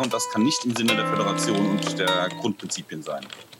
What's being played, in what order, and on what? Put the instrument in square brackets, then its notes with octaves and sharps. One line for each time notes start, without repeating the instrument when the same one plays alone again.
[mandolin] B4
[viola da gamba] E3 D4 [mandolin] C4
[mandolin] A#5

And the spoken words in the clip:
Und das kann nicht im Sinne der Föderation und der Grundprinzipien sein.